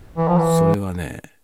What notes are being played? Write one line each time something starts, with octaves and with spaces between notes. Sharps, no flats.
E3
F3
E3